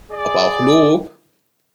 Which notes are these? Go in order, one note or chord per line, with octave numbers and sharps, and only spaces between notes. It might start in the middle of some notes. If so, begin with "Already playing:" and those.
G#4 D5